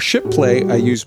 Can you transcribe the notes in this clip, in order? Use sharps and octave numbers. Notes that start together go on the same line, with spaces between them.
G4
A2 F#4
G3
G3
A2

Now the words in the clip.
ship play, I use